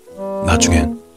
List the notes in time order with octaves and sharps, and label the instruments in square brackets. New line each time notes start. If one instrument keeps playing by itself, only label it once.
[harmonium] G3
[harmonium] F2 [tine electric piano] A#3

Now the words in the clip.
나중엔